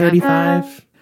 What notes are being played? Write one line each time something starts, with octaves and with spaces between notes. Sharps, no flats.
C#4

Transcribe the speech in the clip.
35?